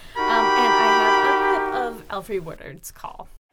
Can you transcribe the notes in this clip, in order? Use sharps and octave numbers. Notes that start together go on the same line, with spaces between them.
D#4 F#4 G4 A#4 B5